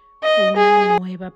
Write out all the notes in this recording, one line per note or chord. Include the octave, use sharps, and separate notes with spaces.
D#5
G#4